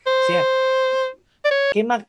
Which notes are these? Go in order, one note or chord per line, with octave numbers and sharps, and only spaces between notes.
C5
D5
C#5